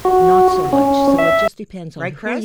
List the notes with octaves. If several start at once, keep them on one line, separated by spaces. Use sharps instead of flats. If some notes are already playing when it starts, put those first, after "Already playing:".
F#4
C#4
E5